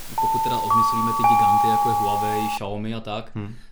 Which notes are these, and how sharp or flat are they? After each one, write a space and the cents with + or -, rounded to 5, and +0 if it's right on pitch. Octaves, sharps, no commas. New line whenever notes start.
A5 +15
C#6 +45
G#5 -15